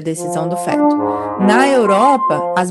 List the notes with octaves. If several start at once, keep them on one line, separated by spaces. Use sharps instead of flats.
F3
D4
G#2
B2
C6
F3